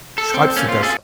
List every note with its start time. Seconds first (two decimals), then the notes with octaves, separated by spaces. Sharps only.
0.18 A4
0.34 C4
0.56 A#3 C#4
0.69 F4
0.83 G#4 A4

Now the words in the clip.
schreibst du das.